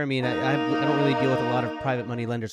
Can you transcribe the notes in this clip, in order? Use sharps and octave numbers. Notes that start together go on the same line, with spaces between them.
A#3 D#4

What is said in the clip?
I mean, I, I, I don't really deal with a lot of private money lenders.